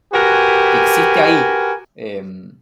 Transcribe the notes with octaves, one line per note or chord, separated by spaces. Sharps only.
F#4 G4 A#4 B4 G#5